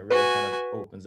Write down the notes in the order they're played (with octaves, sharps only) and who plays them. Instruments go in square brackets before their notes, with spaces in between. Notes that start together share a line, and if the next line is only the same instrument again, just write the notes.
[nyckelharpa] F#4 G#5 [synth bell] B4